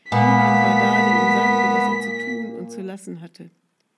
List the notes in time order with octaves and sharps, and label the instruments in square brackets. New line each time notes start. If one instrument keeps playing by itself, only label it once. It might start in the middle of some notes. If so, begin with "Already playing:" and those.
[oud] A#2 [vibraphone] G#3 [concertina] B3 [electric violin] B6